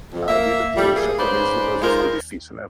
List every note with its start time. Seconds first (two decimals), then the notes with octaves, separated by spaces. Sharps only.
0.13 F2
0.28 A#3 E5
0.76 F2 G3
0.95 A#3 G#4
1.18 G#2 C#4 B4 C5 D5
1.81 G#3 D#4 F4 A#4 C5